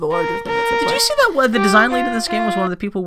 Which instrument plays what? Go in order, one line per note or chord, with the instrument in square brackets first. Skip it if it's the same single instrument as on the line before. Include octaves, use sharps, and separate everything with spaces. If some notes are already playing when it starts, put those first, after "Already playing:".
[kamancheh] A#4
A#4
G4
F4
F4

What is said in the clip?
the larger thing that's at Did play. you see that the design lead of this game was one of the people who